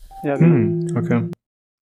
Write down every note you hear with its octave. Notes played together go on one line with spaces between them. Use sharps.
G5
F4
E3
F3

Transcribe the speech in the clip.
Ja, genau. Hm, okay.